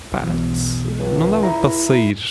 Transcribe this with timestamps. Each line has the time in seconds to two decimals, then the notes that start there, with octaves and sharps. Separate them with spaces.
0.21 B1 B2 E3
0.99 C#2
1.43 E4 A#5